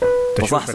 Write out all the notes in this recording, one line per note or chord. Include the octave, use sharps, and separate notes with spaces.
B4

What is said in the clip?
تشوف تصحصح.